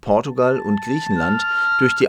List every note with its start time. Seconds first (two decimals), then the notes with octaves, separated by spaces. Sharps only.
0.25 A5
1.18 F6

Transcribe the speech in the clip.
Portugal und Griechenland durch die